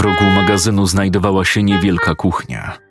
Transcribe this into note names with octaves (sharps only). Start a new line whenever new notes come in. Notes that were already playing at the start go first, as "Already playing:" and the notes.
G#4
G#4
A#4